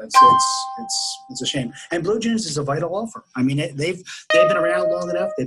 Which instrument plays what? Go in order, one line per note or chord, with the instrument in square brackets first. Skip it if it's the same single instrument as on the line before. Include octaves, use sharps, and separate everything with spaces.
[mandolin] G5 C6 G6
[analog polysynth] D#5